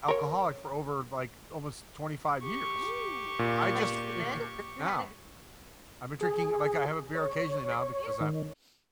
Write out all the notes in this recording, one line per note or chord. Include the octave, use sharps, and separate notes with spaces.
A#4 C#5
G4 C#6
A#2
G#4
C#5
D#3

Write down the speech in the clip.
alcoholic for over like almost 25 years. Woo. So I But just you did? beer You had now. a- I've been drinking like I have a beer occasionally now because I'm